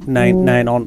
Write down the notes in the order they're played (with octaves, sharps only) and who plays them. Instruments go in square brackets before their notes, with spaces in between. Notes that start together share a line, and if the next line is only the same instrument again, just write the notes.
[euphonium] F#3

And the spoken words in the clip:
näin, näin on